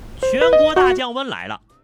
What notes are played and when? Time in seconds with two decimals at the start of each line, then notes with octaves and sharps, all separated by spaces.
0.23 C5
0.41 B4
0.53 D#5
0.76 F#4